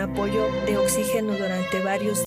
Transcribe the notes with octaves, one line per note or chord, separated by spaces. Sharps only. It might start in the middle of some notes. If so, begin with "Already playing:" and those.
Already playing: C2 C3 E3
C5
C5
E5
C#5
A#2 F3 A#3 C5